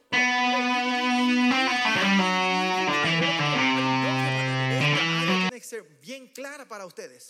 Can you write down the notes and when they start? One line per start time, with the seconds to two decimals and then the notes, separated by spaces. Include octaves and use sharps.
0.13 B3
1.51 C4
1.67 B3
1.85 A3
1.96 F#3
2.02 G3
2.19 F#3
2.87 D3
3.04 E3
3.22 E3
3.39 D3
3.55 C3
4.81 D3
4.93 E3
5.28 F#3